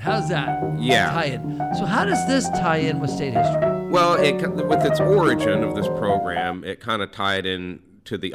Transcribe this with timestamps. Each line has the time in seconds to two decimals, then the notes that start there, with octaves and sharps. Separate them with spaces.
0.07 D#2 G5
0.35 D3
0.48 F#5
0.62 D#2
0.89 F#3 F5
1.17 D#2
1.44 D3
1.60 F#5
1.71 F2 G5
1.99 F2
2.12 F#5
2.27 F2
2.44 G5
2.53 F#1 F#5
2.81 C#3
3.08 F#1
3.35 D#2 F5
3.45 E5
3.53 D#5
3.62 F#3 E5
3.90 D3
4.13 C#5
4.18 F#3 D5
4.45 F1
4.58 C5
4.71 D#2 F5
4.80 E5
4.90 D#5
4.99 D#2 D5
5.27 D#3
5.40 C#5
5.54 E1
5.82 E1 C5
6.09 E1 F5
6.36 F#5